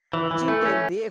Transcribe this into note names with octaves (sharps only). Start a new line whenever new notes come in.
E3
E3
A3
C#4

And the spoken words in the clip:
de entender